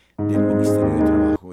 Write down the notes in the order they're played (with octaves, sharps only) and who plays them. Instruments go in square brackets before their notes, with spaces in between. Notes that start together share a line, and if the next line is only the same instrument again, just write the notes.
[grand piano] G#2
G#3 C4
G#2
G#3 C4
D#2
D#3 G#3